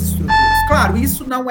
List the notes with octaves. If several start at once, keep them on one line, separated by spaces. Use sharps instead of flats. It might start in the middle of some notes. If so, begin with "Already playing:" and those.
Already playing: E2 E3 G3
F1 A5
E2 E3 G3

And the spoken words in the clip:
estruturas. Claro, isso não